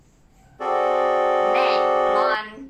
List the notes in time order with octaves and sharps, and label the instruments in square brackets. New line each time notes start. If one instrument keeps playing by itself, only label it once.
[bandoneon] C4 F#4 G#4 A4 D5